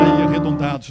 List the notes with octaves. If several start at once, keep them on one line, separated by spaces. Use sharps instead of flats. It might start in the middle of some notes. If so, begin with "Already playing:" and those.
Already playing: D#2 D3 F3 D4